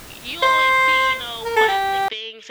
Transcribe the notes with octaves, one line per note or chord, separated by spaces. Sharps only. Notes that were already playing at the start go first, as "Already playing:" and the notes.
C5
A#4
A4
G4